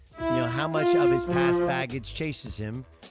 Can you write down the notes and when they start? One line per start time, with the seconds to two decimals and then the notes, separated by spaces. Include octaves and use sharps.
0.18 E4
0.74 F4
1.27 F3